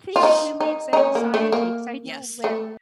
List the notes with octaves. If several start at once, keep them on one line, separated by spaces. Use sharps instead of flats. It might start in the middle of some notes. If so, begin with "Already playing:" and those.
F4
D#4
D#4
D#4
C#4
A#3
A3
A#3
A3